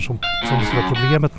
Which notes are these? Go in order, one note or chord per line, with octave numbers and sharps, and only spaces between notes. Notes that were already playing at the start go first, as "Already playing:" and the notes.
F5
A#2
G#2
F#2
F#4